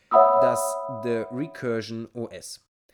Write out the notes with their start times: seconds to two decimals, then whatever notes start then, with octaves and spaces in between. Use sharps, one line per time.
0.11 C#5 E5 F#5 B5 D#6 E6